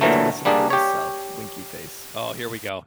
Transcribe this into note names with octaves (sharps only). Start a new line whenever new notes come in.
A#2 D3 E3 F#3 A3
G3 A#3 D4 G#4
G4 C#5